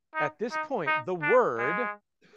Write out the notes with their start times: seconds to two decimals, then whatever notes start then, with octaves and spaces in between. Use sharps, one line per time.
0.15 D#4
0.52 D#4
0.87 D#4
1.22 D4
1.58 G#3